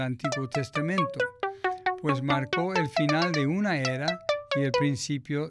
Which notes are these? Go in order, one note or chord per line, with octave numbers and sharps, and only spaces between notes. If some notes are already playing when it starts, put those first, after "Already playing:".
E5
D5
E5
D5
C#5
B4
G4
F#4
F#4
C#4
D4
F#4
A4
E5
D5
C#5
D5
E5
E5
D5
C#5
B4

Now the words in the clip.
Antiguo Testamento, pues marcó el final de una era y el principio